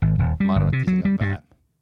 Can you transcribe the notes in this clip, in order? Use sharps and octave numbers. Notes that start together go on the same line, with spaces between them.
G#1
D#1
G3
G1
C3
F#3
G3
G2